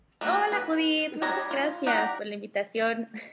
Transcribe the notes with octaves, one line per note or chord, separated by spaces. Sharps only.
A3 A#3 D4 F#4
B4
G3 D4 C#5 D#5 A#5
F4
G4 A#4 D5 F#5 A#5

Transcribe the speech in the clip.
Hola Judith, muchas gracias por la invitación.